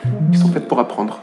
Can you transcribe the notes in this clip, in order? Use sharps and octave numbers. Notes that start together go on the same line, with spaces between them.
B2
G#3
D#3
F3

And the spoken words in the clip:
Qui sont faites pour apprendre.